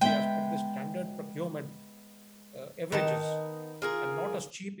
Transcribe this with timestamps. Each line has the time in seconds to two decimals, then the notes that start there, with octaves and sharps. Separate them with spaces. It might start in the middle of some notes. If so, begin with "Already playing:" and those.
0.01 G#3 B3 E5 G5
2.92 D#3 B3 D#4 A5
3.82 F4 G#4 A#4